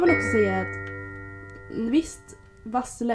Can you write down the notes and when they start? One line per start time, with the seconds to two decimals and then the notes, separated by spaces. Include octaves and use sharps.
0.06 G2 B4 F6 A#6 B6 C#7